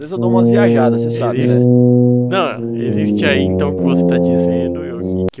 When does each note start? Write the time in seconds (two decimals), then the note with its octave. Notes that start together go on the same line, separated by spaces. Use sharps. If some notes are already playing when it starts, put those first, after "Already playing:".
0.17 A#2
1.37 B2
2.58 A#2
2.88 G#2
3.18 F#2
3.79 F2
4.99 F#2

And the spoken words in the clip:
vezes eu dou umas viajadas, você sabe, Existe- né? Não, existe aí então o que você está dizendo eu- e que